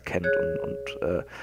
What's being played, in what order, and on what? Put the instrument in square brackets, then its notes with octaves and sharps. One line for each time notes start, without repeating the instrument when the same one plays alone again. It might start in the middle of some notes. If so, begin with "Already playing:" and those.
[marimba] G#4 C#5 F#6 G#6